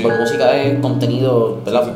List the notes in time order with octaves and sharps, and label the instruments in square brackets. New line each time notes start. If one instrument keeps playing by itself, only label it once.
[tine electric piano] A4 A#4 G#5 F#6 G#6
B2 C#4 D4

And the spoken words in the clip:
por música es contenido, ¿verdad?